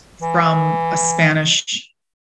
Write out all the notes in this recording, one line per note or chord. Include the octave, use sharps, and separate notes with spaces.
E3